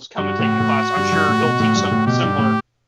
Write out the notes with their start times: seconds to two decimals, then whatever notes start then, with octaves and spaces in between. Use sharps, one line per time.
0.18 G2 F#4
0.39 A2
0.60 A2
0.96 G2
1.12 G2
1.28 A2
1.43 B2
1.60 A2
1.76 G2
1.91 A2
2.07 B2 G4
2.23 G2
2.38 A2